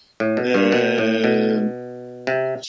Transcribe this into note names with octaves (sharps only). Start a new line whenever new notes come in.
A2
B2
G2
B2
A2
B2
C3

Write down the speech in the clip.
eh,